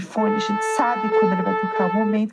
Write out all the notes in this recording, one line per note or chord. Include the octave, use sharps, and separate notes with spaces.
A4
A4
A4
A4